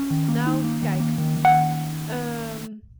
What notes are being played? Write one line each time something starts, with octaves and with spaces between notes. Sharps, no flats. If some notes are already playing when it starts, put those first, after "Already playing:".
Already playing: C#4
D#3
A#3
D#4
A#3
D#3
A#3
D#3
D#3
F#5